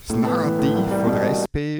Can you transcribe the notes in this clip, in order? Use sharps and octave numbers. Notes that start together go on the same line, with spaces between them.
A2
B3
E3
A2
C2
G3
B2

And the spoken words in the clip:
das Narrativ von der SP